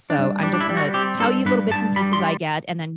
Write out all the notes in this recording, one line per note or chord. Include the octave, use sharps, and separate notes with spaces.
D4
G2
G3 D4
D4
E4
G3
F#4
C4 G4
G2 A4
G2 B4
G2 A5
G3 B5
C6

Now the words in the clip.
So I'm just going to tell you little bits and pieces I get, and then